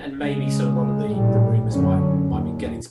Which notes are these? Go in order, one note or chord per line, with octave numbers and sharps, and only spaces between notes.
C#3 G#3
A#1 A2 G3
F#2 D3 C#4
D#2